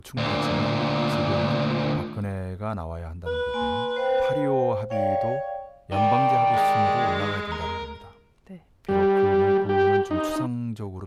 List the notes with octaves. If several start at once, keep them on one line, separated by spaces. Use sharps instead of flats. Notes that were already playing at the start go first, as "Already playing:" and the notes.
D2 A#2
B4
A#3 G#5 C6
C5 F5 G5
C#5 D5 F5 G5
D#3 D5 G5
G#3
A#4
G3
G4
D#4